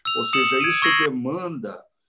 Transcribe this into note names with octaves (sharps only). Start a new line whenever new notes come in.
E6 F7
D#6 C#7 E7 F#7
G#6 D7 D#7
C#6 E6 G#6 A#6 C7 F#7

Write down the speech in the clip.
Ou seja, isso demanda